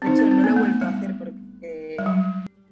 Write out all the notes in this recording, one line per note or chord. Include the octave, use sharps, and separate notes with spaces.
C4
D#3 D#4
C4
C4
B3
A3
G3
G3
F#3